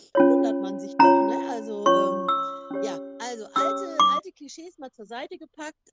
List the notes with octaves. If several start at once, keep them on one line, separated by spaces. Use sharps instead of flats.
C#4 F4 C#5
C#4 F4 C#5 A#5
C#4 F4 C#5 C#6
E6
C#4 G4 C#5
C#4 G4 C#5 E6
D6